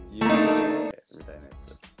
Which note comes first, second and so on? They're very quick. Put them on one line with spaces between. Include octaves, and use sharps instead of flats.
A3 A#3 D#4 D4